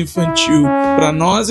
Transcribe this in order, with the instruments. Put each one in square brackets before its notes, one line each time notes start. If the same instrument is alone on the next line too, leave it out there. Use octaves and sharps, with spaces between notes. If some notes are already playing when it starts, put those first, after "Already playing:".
[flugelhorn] E4
C#4